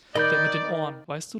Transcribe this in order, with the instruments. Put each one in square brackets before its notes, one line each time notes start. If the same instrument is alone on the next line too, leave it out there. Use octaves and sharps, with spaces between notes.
[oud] D#3 [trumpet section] D5 [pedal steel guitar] D#5 B5 G6